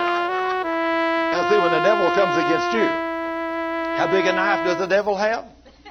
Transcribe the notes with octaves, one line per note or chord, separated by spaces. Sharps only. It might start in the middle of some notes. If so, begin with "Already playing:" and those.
Already playing: F4
F#4
E4
F4
E4